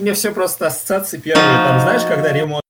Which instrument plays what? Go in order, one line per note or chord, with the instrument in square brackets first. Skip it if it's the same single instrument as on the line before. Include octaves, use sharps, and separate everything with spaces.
[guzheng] F3 D#4 F#4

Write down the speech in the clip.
мне все просто ассоциации первые. Там, знаешь, когда ремонт